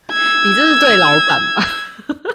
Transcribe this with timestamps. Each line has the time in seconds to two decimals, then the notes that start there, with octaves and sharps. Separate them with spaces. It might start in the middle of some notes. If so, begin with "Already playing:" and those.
0.12 E6 G#6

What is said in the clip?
你这是对老板吧？